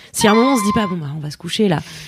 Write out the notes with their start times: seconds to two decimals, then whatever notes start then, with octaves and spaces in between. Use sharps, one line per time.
0.21 A#5
0.28 D6
0.34 C6